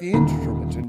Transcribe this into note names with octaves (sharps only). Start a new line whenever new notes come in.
D#1 D3 D#4